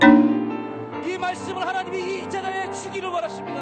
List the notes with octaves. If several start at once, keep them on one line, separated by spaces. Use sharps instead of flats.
A#3 D4 D#4 C#5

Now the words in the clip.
이 말씀을 하나님이 이 재단에 주기를 원하십니다.